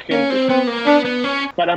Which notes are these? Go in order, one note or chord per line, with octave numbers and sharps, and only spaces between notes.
A#3 C#4
C4
B3 C4
A#3
B3 D4
B3
C#4